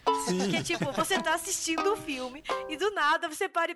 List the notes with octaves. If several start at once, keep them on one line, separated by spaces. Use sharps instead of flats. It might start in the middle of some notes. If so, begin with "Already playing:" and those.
C#4 A4 B5
E4
D#4 G4
G3 C5